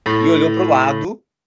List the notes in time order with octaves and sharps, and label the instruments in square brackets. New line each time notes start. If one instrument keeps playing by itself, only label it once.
[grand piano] A2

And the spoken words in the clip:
e olhou para o lado